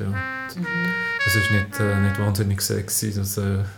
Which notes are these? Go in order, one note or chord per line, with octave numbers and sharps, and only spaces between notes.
C4
A#4
C#5
C#4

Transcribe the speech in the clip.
Ja. Mhm. Das ist nicht, äh, nicht wahnsinnig sexy, das, äh,